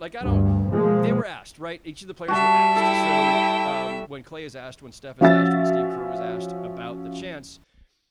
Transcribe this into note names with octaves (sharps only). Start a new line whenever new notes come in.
D2 G2
B2 F3 G#3 A#3
G3 F#4 E5 A5
E4 A4 G5
F3 C#4 F#4 E5 E6 A6